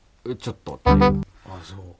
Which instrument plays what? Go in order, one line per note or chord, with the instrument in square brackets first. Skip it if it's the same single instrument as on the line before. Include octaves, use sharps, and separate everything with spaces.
[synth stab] D2 D3 G3 [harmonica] B3
[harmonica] B3